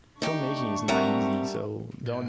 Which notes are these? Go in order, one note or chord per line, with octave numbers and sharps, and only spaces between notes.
A3 D4 D#4 G4 C#6
G3 C4 A#4 E5 F#5 A#5